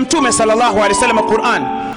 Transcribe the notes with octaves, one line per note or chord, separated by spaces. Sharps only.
D4 G4 C#6
D4 G4 C6
B5
A#5
G#5
A#3 C#4 F#4 A4 A5
A5
G#5
A#3 C#4 F#4 A4 G5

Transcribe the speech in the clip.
mtume salllahu alehi wasallam quran